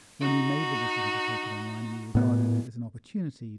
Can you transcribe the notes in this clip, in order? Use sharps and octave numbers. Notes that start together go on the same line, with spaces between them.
D#4 F#4
A2 B3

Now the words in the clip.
when we made the decision to take it online, we regarded it as an opportunity